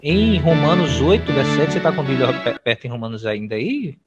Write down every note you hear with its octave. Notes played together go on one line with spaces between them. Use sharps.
E2
D3 A3 D4
E2
D3 A3 D4
F#3
C#4 E4